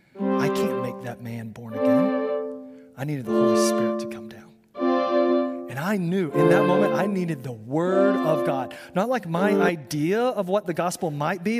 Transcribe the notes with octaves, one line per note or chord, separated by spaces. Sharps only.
G3 C4 G4 C5
C4 A4 D5
A3 F4 D5
C4 F4 D5
D3 A3 F4 C5
C4 F4 D5
G3 D4 A4